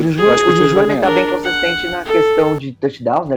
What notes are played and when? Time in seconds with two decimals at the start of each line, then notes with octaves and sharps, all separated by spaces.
0.18 G#4
1.03 D4 A#4
1.44 F#5
2.05 A4